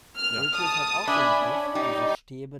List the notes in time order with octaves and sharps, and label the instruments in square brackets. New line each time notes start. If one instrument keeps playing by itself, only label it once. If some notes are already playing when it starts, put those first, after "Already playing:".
[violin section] F6
A5 D#6
[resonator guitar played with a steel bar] D4 [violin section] E5 G#5 B5
[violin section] C#4
[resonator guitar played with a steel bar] G3 [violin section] D#4